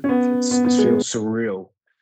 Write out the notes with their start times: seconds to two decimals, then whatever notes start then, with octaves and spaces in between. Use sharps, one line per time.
0.04 C#4
0.09 B3
0.51 B3
0.64 B3
0.78 G#3